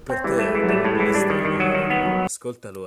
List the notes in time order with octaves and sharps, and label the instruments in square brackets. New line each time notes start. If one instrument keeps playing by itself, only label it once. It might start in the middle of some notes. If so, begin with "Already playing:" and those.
[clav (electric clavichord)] C4
[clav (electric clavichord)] E3 [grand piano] G3
[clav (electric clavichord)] A3
[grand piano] G#3
[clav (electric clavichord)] E3
[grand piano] F#3
[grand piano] G3 [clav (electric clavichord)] A3
[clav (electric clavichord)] A2
[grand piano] G#3
[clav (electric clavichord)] E3
[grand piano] G3 [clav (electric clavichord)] D4
[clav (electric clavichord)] D#3
D#3
F#3
D#3
B3
[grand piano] F#3